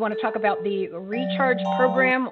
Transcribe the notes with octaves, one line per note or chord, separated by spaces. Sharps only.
A4
F#3 G3 D5
F5 G5 G#5 A#5 C6
G4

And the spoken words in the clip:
want to talk about the recharge program